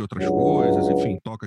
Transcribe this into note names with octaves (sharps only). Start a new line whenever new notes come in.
C#2 G2 F#3